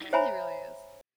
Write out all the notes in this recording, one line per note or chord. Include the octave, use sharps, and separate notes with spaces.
C5 C#5 E5 G#5 A#5 B5